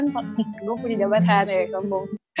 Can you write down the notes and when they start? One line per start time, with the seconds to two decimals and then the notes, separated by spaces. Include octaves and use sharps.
0.07 C#4
0.21 G#3
0.36 A5
0.53 E5
0.77 C4
0.93 A3
1.16 F3
1.34 G#3
1.56 A4
1.79 D3
1.95 G4